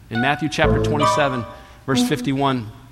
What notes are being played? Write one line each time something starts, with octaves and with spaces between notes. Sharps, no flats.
F#5
A1 A2 A3 F4
D5 D#5 G5 B5 C#6 A6
B3